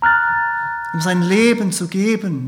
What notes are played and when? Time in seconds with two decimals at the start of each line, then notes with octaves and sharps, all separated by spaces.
0.02 A#5 F6 F#6 A6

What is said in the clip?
um sein Leben zu geben,